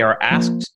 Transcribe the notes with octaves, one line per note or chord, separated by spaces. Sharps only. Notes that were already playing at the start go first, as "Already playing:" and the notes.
Already playing: C5
F3 A#3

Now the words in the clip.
are asked